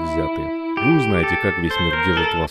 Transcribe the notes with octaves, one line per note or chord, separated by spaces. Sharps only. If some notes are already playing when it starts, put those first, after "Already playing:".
Already playing: E4
G4
A4
C5
A#4
A4